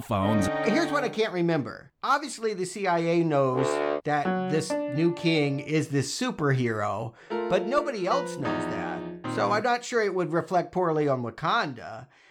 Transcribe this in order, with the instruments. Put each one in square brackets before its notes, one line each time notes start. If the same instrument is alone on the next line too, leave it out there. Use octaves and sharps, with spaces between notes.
[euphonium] D3 [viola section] C#4 D#4 G5 [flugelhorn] D#5
[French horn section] D2
[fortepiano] F#3
D4
[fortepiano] A3 A#4 [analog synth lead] F4
[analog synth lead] F3 [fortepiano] B4 A#5 B5
[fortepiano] E2 D#4 D#6
[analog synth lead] A#2 [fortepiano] D#3 C4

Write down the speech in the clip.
phones. Here's what I can't remember. Obviously, the CIA knows that this new king is this superhero, but nobody else knows that. So I'm not sure it would reflect poorly on Wakanda.